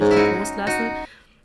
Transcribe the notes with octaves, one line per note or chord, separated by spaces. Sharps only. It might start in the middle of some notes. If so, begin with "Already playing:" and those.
Already playing: G#2 C#4
E4
D#4 F#4
D#4 F#4